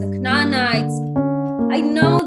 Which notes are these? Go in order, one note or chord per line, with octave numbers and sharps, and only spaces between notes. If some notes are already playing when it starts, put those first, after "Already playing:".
Already playing: G2
A#3
D3
C#4
A#3
C#3